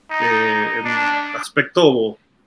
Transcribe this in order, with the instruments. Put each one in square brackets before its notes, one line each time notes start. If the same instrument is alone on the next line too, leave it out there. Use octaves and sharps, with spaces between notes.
[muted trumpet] D#4
D4